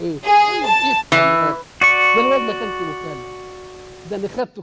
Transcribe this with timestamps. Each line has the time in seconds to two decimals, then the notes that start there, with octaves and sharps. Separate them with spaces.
0.24 G#4
0.66 A5
1.12 E3
1.81 F#4 D5 C#6